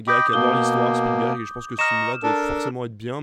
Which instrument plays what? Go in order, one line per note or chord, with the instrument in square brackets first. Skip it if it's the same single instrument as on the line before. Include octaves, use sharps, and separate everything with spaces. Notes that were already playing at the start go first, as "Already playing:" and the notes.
[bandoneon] D#5 G5 B5 [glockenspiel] D6 D#6 G6
[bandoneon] B2 A#3 [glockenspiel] G7
[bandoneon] D#5 A#5 C#6 [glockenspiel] F6 E7
[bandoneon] D4 A4 A#4